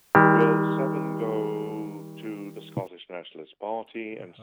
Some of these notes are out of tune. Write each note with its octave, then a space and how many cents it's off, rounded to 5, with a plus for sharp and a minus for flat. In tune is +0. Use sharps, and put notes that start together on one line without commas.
D#3 +40 G3 +30 G4 -20